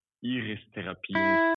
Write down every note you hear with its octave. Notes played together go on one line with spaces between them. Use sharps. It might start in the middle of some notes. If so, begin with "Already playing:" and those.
E4